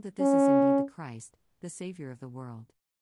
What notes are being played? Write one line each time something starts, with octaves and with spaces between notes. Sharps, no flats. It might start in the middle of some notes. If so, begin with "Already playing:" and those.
C#4